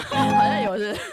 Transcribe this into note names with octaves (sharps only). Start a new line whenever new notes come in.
A2 E3 G#3 C4 G#5
G#5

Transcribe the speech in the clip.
好像有是，